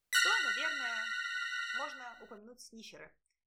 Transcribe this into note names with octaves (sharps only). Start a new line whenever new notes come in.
F6 F#6 A#6 B6